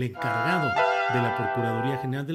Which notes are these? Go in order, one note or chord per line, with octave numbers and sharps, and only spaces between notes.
E3 F5
G4 B4 E5 A5